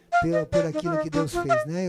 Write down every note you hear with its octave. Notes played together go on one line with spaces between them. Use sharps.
F5
D#5
D5
D#4
F4
D#4
D4
F4
F5
D#5